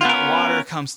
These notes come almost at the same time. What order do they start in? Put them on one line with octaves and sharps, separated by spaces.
F4 B3 A#4 C#4